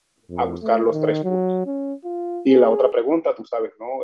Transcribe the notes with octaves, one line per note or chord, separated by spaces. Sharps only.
F2
A3
D#3
F#3
C#4
F4
G#4